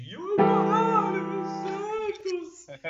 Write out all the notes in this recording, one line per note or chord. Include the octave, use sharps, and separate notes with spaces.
E3 G3 G4 A4